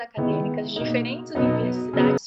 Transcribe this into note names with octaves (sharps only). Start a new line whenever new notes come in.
D#3 G#3 B3 E4
B2 A#3 D#4
B2 F#3 B3 D#4
C#3 F#3 B3